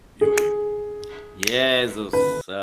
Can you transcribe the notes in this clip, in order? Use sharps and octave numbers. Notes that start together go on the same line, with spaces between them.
G#4
B4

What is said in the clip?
Jurī. Jēzus,